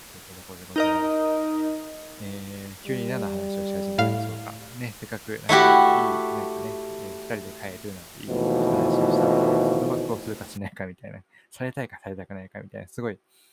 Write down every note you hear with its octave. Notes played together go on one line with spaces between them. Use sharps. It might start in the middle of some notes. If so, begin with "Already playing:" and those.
D#4 A#4 D#5
G3
A2 F5
A3 E4 F#4 G4
D#2 B2 E3 F3 A3